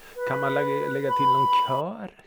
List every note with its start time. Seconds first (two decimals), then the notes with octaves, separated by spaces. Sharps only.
0.16 B4
1.09 B5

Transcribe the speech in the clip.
Kan man lägga, lägga till någon kör